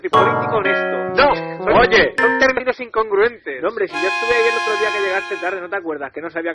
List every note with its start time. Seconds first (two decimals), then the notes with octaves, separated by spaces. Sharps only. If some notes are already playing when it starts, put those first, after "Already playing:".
0.13 G#2 B2 D3 A#3 A4 C#6
0.65 F#3 C#4 D#5 G5
1.28 E3 C5
1.59 F#3
2.18 C4 A#4 A6
3.91 F4 G#5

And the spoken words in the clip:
decir político honesto. No, son, Oye. son términos incongruentes. No, hombre, si yo estuve ahí el otro día que llegaste tarde, ¿no te acuerdas? Que no sabía